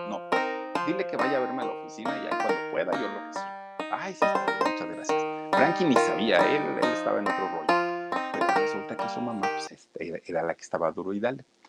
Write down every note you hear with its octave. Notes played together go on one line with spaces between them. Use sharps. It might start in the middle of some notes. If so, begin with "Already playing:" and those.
Already playing: F3
C4 D#4 A#4
F3 C5
C4 D#4
D#3
A#3 D#4
F4
G4
D#3 A#4
A#3 D#4
G3
D#4
G3 D#5
C5
A#4
D#4 C5
D#3
G3 D#4
D#3 F4
G3 D#4
F3 D#4
C4 D#4
F3 F4
C4 D#4
D#4
F4
G4
D#3 A#4
G3 A#3
D#3 G4